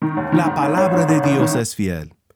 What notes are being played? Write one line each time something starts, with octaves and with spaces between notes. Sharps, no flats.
D#3
D#2
D#3
G#2
A1
A1
G#2
A1
A1
D#3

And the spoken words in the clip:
La palabra de Dios es fiel,